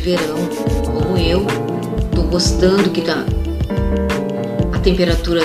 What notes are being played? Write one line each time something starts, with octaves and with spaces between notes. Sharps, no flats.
A3 C#4
A#3 D4
A#3
A3 C#4
A#3
A3 C#4
A#2 D3
A#2 D3
C#3
A#2 D3
F3 A3
F3 A3
E3 G3
E3 G3
D3 F3
E3 G3
G3 A#3
G3 A#3
D3
C#3
A#2 D3
D3 F3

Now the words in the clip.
verão, como eu, tô gostando que tá a temperatura